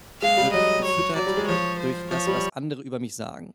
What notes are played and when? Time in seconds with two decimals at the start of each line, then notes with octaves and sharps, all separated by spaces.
0.22 G#3 F5
0.37 G3
0.53 F#3 D#5
0.85 C#5
1.16 F#3 D5
1.27 G3
1.37 G#3
1.48 F3 C#5
1.79 C5
2.11 F3 C#5
2.27 G3